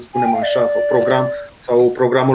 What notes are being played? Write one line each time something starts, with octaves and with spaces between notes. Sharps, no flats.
G#5
G5
F5
D5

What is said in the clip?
spunem așa, sau, program, sau programul